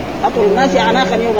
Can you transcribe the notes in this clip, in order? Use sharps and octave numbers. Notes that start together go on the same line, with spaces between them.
F#3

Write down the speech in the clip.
أطول الناس اعناقا يوم